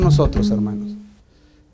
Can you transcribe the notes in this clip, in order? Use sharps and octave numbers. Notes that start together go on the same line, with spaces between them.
D3
A3
C#4
G#3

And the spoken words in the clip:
nosotros, hermanos?